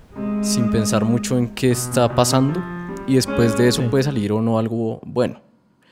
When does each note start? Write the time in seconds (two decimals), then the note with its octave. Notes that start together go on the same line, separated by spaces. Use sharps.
0.15 C3 G#3
1.71 B2
1.91 A#2
2.10 B2
2.29 C3
2.49 F3
2.89 G3
3.27 G#3 C#4